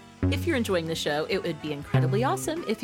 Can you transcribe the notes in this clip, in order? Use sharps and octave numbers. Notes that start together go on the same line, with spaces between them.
F#2
C3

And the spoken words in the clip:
If you're enjoying the show, it would be incredibly awesome if